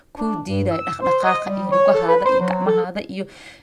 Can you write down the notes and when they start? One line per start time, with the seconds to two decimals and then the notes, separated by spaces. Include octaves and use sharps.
0.18 D4
0.47 G2
0.71 E6
1.01 C5
1.23 D#5
1.46 G3
1.72 C#5
1.94 A4
2.08 B4
2.25 C5
2.39 F#3
2.66 A4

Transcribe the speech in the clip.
kuu diidaya dhaqdhaqaaqa iyo lugahaada iyo gacmahaada iyo